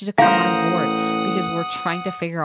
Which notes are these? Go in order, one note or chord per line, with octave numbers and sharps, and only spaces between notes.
A1 A#4 C5 F5 F#5 D#6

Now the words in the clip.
you to come on board because we're trying to figure